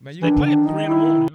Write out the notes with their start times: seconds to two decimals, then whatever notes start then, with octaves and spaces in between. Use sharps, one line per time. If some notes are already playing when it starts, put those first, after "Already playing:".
0.22 E3 D4
0.30 D#3
0.38 D3
0.44 D#3 D4
0.66 D#4
0.88 E4